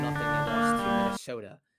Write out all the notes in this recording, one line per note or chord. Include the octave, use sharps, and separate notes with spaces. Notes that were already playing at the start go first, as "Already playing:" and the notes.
Already playing: D3
D4
A#3
G3